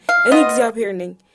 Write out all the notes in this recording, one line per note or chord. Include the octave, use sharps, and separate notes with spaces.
F5
B3 F4 D#5